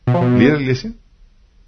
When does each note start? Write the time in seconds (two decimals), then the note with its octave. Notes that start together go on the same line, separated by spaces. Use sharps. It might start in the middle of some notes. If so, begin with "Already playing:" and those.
0.07 B2
0.14 F3
0.21 B2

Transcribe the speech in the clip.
¿Líder a la iglesia?